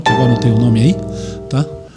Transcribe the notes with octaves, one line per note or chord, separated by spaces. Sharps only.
B1 G#2 G4 A#4 E5 A5